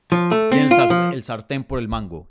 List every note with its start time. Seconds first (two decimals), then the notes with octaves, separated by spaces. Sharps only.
0.12 F3
0.31 A3
0.52 C4
0.71 F4
0.90 F3